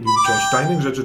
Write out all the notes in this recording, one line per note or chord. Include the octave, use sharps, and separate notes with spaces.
B5
D6
G5